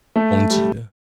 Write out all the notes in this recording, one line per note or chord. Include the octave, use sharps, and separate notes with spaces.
A3
G3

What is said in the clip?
攻击的。